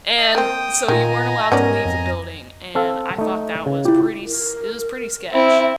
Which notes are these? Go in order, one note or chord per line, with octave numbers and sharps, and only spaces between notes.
D#5 A5 D#6
A#3 C4 G5 D#6
A#2 D#3 F4 D#5 G#5 A#5
G#2 B3 C#4 A#4 D5
F2
C4 A4 F5
A3 D#4
C#3
E4 F4 G4
A#4
C4 E4 E5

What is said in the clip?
and so you weren't allowed to leave the building, and I thought that was pretty. It was pretty sketch.